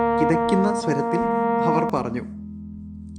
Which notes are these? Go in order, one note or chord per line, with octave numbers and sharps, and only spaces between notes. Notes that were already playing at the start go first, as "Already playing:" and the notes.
Already playing: A#3
A#3
A#3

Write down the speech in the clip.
കിതയ്ക്കുന്ന സ്വരത്തിൽ അവർ പറഞ്ഞു.